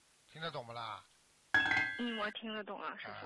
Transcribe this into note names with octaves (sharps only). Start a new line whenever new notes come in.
G#6
E7
G6
B6
C7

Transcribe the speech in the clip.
听得懂不啦？嗯，我听得懂啊，师傅。